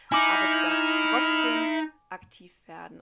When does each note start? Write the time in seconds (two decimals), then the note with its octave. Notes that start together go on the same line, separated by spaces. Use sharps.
0.12 D#4 E4 G#5 D6 F6